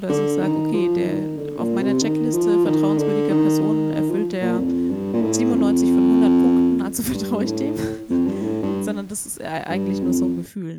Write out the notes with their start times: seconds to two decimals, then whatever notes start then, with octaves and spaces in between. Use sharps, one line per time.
0.09 D3
0.41 D#3
0.73 F3
1.06 D#3
1.37 D3
1.58 A#2
1.80 C3
2.01 D#3
2.33 F3
2.65 D#3
2.97 D3
3.30 D#3
3.62 D#3
3.94 D#3
4.10 F3
4.41 A#2
4.58 F2
4.90 G2
5.13 A#2
5.21 A2
5.54 F2
7.14 G2
7.46 A2
7.78 A2
8.10 F2
8.26 G2
8.42 A2
8.63 G2
9.70 G2
10.02 F2